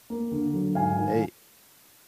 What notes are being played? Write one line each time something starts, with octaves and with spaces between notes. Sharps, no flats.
A#3
D3
F#3
G#2 F5 G#5
D#3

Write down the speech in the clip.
ey,